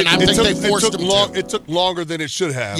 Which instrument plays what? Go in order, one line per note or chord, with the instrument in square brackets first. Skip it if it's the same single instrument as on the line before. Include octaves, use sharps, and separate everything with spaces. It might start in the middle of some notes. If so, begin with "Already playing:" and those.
[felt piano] E3 F#3 G3 B3 C#4 D#4